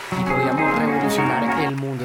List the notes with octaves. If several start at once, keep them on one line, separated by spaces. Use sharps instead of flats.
F#3
C#4 G#4
C4
D#4 G#4 C5
A#3
C#4 F#4
G#3
D#4 F#4 A#4 C#5
A#3
C#4 F#4 A#4 C#5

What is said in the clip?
y podíamos revolucionar el mundo.